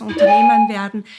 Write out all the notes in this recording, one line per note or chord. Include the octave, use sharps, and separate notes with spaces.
E4
D5
G#5